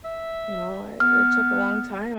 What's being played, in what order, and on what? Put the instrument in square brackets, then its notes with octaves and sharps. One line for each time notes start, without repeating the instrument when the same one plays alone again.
[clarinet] E5
[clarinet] B3 [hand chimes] F6